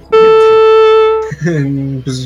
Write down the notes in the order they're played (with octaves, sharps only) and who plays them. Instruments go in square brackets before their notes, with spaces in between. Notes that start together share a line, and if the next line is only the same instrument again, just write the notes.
[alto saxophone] A4